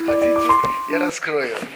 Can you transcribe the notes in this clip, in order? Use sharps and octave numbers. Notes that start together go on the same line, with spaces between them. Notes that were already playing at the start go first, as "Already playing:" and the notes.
Already playing: E4
D5
D5
D6
C6
D4